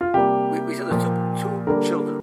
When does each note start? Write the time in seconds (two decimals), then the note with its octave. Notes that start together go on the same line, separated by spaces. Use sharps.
0.01 F4
0.14 C3 G3 A#3 G4
0.91 A#2 F3 A#3
1.67 D3 G3 A#3 A#4